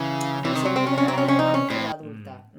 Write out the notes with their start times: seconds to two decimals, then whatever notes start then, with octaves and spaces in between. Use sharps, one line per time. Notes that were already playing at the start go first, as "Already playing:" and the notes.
Already playing: C#3 E3
0.44 C3 E3
0.55 D#3
0.65 F#3
0.76 C4
0.87 C#4
0.98 C#4
1.08 C4
1.18 C#4
1.28 C#4
1.39 D#4
1.54 C#4
1.70 A2 C4